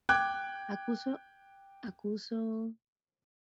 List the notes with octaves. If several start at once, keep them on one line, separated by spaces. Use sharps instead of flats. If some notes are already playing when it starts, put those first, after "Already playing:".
G5 D6 F#6 G#6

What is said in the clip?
Acuso, acuso,